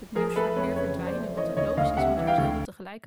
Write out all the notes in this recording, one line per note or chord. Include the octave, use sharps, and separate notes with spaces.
F3 G#4 A#4
A3 A4 B4
F2 B4 C#5
C#3 B4 C#5
F3
C5 D5
A3
E3 C#5 D#5
D2 C#5 D#5
D2 D#5 F5
C3 E5 F#5
E3
F5 G5
D2